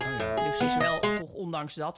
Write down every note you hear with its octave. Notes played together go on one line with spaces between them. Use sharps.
G#4
A2
G#4
B3
D#5
G#3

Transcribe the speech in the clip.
oh ja. Dus ze is wel toch ondanks dat.